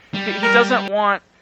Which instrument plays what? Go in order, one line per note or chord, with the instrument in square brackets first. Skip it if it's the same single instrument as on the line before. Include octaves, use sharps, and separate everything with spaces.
[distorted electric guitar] G3
[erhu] A#4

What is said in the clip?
He, he doesn't want